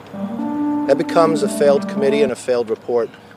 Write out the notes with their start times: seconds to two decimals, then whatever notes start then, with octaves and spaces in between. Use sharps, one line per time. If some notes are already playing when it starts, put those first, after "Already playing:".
0.13 G3
0.23 A#3
0.39 D4
0.85 C4
1.00 D4
1.15 D4
1.25 A3
1.36 G3
1.45 A3
1.60 G3
1.76 G3
1.86 G3
1.97 A3
2.07 A3